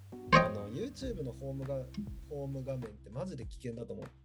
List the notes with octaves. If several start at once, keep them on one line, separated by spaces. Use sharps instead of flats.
C5 C#5 D#5 G5